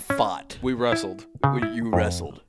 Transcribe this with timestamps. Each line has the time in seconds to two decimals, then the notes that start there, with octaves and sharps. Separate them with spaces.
0.10 C#4
0.92 E4
1.44 C#3
1.62 E4
1.93 F2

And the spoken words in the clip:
fought. We wrestled, We- You wrestled.